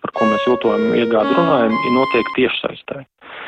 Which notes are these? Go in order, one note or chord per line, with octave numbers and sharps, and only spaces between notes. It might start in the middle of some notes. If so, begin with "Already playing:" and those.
C#5
A#4
C#4
C6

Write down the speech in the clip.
par ko mēs jūtojam iegādu runājam, ir notiek tiešsaistē.